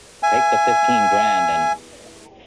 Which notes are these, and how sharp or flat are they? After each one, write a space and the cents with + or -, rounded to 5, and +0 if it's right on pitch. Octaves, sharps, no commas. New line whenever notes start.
E5 +30 G#5 +0